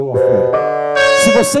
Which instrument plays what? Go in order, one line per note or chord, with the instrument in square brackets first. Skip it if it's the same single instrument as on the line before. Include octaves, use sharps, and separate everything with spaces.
[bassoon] B2 [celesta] G4 C5
[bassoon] D3 [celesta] D5 D#5 D6
[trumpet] C#5 [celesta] G6 G#6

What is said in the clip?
uma oferta. Se você